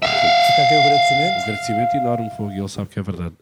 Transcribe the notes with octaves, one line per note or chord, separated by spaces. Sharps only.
E5 F5